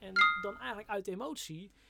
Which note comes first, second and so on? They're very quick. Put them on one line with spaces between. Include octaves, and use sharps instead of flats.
F6 C7 D#6